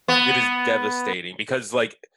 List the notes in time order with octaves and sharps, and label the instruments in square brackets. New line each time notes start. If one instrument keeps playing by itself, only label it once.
[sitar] B3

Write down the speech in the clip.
It is devastating because like